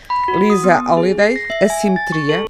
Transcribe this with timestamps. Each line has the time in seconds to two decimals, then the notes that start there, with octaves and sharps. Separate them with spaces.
0.10 B5
0.28 F#4
0.50 D#6
0.64 B3
0.97 G#4
1.21 C7
1.36 A#6
1.50 E5
1.70 G#5
1.96 A6
2.12 C#6
2.29 A4